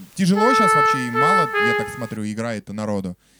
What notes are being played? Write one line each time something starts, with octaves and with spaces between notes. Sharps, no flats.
A4
A4
G#4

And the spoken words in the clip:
Тяжело сейчас вообще и мало, я так смотрю, играет народу.